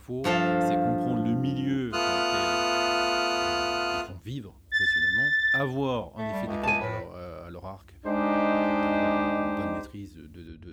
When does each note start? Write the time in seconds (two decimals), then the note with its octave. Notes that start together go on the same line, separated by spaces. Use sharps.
0.24 G2 F3 A4 F5
1.93 A3 B3 F4 D#6 F6 F#6
4.72 A6
6.18 A3
6.32 G3
6.46 C#2 A3
6.64 G#5 A5
6.81 A2 B4
8.06 G#3 D4 D#4 G4 C5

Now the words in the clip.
faut, c'est comprendre le milieu dans lequel euh, ils vont vivre professionnellement, avoir en effet des cordes à leur, leur arc, euh, d'avoir une bonne maîtrise de,